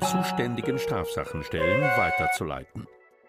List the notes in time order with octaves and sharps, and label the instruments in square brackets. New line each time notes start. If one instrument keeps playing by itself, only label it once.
[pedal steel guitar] F#3 G#5 E6
A#4
B4
[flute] C5 [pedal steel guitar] C#5
[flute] F#5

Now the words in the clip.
zuständigen Strafsachenstellen weiterzuleiten.